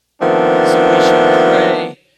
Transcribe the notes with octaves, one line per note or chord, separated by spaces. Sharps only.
D#3 F3 A3 B3 C4 D4